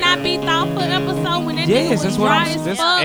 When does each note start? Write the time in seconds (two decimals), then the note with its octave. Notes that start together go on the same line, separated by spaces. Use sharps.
0.04 C#3
0.24 G#3
0.42 C#3
0.61 E3
0.79 C#3
0.98 G#3
1.16 D#3
1.35 B3
1.53 D#3
1.72 G#3
1.90 D#3
2.08 B3
2.27 D#3
2.45 D#4